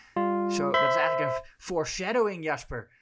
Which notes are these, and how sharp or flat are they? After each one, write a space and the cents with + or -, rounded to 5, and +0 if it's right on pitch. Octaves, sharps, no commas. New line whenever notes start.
G3 +20 F4 +0
C5 +0 E5 +0 B5 +40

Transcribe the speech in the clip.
Zo, dat is eigenlijk een foreshadowing, Jasper...